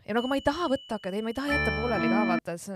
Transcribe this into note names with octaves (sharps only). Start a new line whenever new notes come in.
F#7
D2 E6 A6 D7
A#3 E4 A6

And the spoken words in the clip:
ja nagu ma ei taha võtta akadeemia, ma ei taha jätta pooleli ka vaata, see